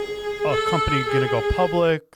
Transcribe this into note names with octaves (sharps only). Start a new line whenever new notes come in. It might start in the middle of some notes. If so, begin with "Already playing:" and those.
Already playing: G#4
A4
G#4